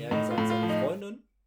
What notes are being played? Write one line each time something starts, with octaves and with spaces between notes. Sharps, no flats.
A2 D#4
F4
A2
F4
F3
D#4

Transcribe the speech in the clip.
eher gesagt seine Freundin,